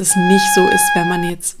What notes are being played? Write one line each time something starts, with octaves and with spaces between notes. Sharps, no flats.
G#5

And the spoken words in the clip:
es nicht so ist, wenn man jetzt